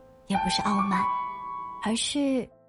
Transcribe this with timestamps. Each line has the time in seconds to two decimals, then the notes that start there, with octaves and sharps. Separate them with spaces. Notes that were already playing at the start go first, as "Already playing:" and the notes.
0.34 G5 A5
0.65 C#6
0.79 D6
0.92 B5 C#6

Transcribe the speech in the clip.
也不是傲慢，而是